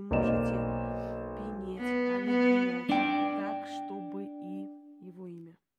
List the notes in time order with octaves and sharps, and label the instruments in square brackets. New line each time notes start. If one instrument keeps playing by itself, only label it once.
[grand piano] B1 A#3 C4 D5 D#5 E7
[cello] B3
B3
[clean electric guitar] D4 G5